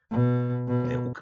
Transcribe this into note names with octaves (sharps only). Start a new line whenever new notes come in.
B2
B2